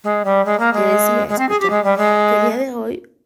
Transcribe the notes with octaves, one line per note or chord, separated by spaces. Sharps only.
G#3
G3
G#3
A#3
G#3
G#3
C4
G#4
G4
G#3
G3
G#3